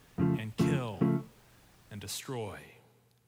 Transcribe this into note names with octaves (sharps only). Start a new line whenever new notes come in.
F2 C#3 F3 A3
F2 C#3 F3 A3
C#3 F3 A3